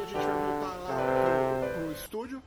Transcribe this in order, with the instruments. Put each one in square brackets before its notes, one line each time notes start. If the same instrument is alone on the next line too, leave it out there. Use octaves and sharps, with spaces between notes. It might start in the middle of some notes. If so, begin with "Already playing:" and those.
Already playing: [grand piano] F#4 A4
[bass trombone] D3 [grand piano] G4 B4
[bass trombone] C3 [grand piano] A4 C5
[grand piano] B4 D5
A4 C5
G4 B4
A4 C5
B4 D5